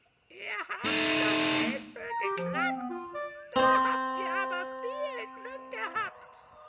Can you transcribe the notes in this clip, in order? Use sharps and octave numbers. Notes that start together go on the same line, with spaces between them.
A3 D#4
A#5
G4
F3
C4
B3
F4
D5
C4 C5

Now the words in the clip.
Ihr habt das Rätsel geknackt. Da habt ihr aber viel Glück gehabt.